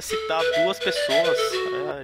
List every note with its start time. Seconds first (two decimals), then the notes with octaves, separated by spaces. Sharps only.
0.10 A4
0.39 B4
0.52 E5
0.81 B4
0.95 D5
1.09 E5
1.24 B4
1.37 A4
1.52 F#4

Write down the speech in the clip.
citar duas pessoas. A